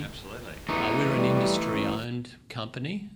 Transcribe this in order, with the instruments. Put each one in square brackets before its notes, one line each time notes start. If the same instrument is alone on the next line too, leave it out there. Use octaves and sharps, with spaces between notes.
[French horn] E2 [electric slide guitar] E3 A3 D#4
[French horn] G3
C#4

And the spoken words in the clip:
Absolutely. Uh, we're an industry-owned company.